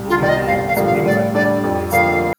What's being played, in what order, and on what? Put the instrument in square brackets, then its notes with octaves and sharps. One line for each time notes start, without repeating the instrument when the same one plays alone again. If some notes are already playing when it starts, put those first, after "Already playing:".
Already playing: [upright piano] C2
[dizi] F4
[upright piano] C3 D#3 [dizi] D5
[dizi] D#5
[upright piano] G1 [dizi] F5
[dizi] F5
[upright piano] G2 D3 F3 A#3
[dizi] F5
[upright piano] A2 [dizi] D5
[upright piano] G3 D4 A4 [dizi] D5
[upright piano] F2
[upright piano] D3 F3 A#3 [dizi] F5